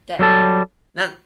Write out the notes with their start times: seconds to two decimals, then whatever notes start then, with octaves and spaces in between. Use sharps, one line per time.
0.19 F#3 G3 A4 A5